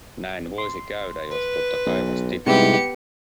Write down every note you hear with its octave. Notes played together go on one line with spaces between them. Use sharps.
C6
B4
B1
G#2 C3 G3 B3 E4 G4 C#7